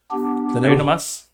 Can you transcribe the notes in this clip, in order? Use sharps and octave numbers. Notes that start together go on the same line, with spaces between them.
B3 D4 G4